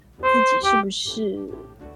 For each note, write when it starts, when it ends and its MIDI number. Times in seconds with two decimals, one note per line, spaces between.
0.23 0.58 72
0.64 0.81 67